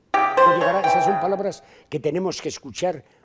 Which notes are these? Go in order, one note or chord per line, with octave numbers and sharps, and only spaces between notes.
C#3 G4
G3 C5
C#3 C#5
E3 G5
C#3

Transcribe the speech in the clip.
no llegará, esas son palabras que tenemos que escuchar